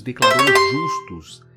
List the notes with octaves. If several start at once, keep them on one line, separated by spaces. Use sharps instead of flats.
C5
E5
C#5
G4
C6